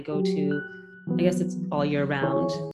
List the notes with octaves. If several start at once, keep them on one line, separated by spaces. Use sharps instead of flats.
F#3 G4
F#6
E3 F#3 B3
D#3 E4 G#4 C#5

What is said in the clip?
go to. I guess it's all year round,